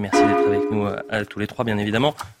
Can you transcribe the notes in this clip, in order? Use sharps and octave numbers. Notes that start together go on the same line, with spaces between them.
C#4 D4 F4 G#4 F5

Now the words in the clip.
Merci d'être avec nous euh, tous les trois, bien évidemment.